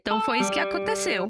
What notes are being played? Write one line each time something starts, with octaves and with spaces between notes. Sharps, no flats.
A4
G3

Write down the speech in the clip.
Então foi isso que aconteceu.